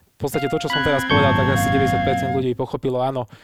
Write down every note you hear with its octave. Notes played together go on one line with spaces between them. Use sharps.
F5
C4 B5 F#6 G#6
G#1 F#2 A#2 A5 C#6 G6
F5